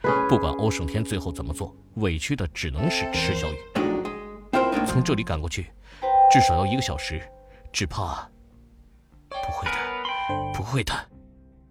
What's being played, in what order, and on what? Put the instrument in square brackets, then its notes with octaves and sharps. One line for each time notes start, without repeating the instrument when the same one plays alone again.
[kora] C#4 G#4 B4
[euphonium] C4 [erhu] A4 [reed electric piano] E5
[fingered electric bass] E2 [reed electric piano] A#4 [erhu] C5
[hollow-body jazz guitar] F2 A2 F#3 G#3 D4 D#4
G#3
C4 E4 F4 A#4 C5
A2 A#3 D4 D#4
F3
[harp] B4 C5 G5 A#5
[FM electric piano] C#5 [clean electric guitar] D5 G5
[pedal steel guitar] B3 A#4 B4 [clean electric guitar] G#5
[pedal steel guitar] G5 C6 [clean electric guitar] B5
[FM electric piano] G1 D3 C5